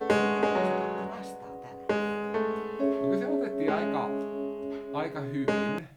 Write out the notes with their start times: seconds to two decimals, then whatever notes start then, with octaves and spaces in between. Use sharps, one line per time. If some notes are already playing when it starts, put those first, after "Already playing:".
Already playing: A3 C#4 G#4 B4 D5 F#5
0.10 G#3
0.43 G#3
0.55 F#3
1.89 G#3
2.34 A3
2.79 C#4 G#4 C#5 E5
3.68 G#3
5.48 G#3